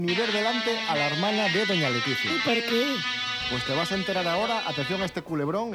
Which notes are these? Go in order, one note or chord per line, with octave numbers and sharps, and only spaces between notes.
A#3
A3
G#3
A3
G#3
G3
A#3
B3
B3
C4
B3
C4
A3
A#3
B3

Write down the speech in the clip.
ni ver delante a la hermana de Doña Leticia. ¿Y por qué? Pues te vas a enterar ahora, atención a este culebrón,